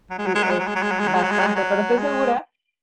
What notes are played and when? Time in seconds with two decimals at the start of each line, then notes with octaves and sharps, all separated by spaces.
0.10 F#3
0.18 G#3
0.26 F#3
0.35 G#3
0.43 F#3
0.51 G#3
0.59 F#3
0.67 G#3
0.75 F#3
0.82 G#3
0.91 F#3
0.99 G#3
1.08 F#3
1.14 G#3
1.23 F#3
1.31 G#3
1.39 F#3
1.46 G#3
1.55 F#3
1.98 G#3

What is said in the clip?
es, bastante, pero estoy segura